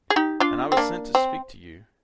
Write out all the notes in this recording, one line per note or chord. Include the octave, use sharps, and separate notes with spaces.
G#4
D#4 G4
D4 F4
C4
A#3 D4
C4